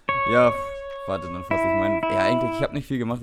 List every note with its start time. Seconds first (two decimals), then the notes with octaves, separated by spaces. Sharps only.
0.09 C#5
1.51 E4
2.03 E4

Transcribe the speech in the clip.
Ja, warte, dann fasse ich meinen. Ja, eigentlich, ich habe nicht viel gemacht.